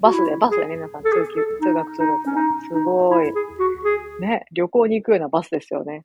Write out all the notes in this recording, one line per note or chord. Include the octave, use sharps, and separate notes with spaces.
F#4
E4
G#4
A4
G#4
A4
D#4
D#4
C#4
D#4
D#4
E4
G#4
F#4
G#4